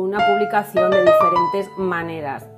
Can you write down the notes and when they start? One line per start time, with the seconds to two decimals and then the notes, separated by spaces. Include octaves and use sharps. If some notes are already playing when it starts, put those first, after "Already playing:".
0.19 F5
0.77 D#5
0.92 D5
1.07 D#5
1.21 D6
1.36 B5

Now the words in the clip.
una publicación de diferentes maneras.